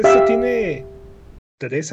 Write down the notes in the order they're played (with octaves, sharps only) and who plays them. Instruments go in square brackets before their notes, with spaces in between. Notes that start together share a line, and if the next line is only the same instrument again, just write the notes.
[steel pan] G4 E5 F5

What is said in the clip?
esto tiene tres